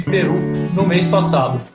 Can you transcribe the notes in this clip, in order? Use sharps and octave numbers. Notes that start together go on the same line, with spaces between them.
D3 F#3 A3
E3 D4 F#4